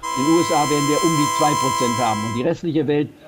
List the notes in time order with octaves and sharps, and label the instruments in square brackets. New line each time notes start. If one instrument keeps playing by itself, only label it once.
[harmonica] E4 B4 C6